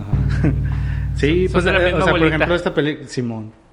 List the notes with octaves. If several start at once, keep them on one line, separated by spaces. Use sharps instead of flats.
B1 G2 C#3